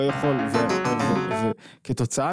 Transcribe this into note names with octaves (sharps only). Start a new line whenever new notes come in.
C#2
C#2
C#3
F2 A3
F#3 G#3
B2 D3
F2 C#3
F#3
A3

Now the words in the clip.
יכול, וכתוצאה